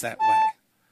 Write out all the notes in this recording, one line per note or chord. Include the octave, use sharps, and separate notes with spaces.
A5